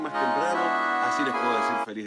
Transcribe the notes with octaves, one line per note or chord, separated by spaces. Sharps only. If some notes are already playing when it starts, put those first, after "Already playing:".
Already playing: G#3 C#4 F4
D#4 D#5
D#5
B3 D4 E4 F#4 E5
A#3 C#4 E4 G#4 G#5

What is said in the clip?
más temprano, así les puedo decir feliz